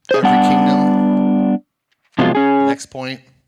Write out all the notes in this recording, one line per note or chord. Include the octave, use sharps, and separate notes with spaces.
G#4 C5
G3 B3 D4 F#5
C3 F3 F#3 G#3 B3 F4
C#4 G#4